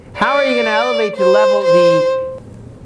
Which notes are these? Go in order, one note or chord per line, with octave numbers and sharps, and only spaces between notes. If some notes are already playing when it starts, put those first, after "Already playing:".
D5
C5
C5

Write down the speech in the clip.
How are you going to elevate the level the